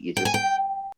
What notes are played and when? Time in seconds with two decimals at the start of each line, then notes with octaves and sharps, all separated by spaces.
0.17 G5
0.25 G#5
0.34 G5